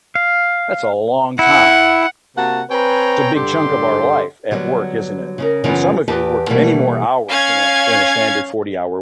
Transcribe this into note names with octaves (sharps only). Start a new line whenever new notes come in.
F5
E4 F#5
C3 A#3 F#4 F#5 A5 A#5
C4 B4 C#5 G5 G#5 A#5
G2 D3 G4 A4 D5 C6
D3 F#3 G3 B3
C#3 C#4 A#4
F#2 C#3 E3 F3 B3 C#4
E2 G4 B4 A5
B2 E3 G3 A3 A#3
C#4 F5 G#6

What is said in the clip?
That's a long time. It's a big chunk of our life at work, isn't it? And some of you work many more hours than a, than a standard 40 hour